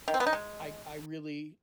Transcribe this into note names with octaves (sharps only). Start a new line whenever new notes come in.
D#3
C4
B3
D#4
G#3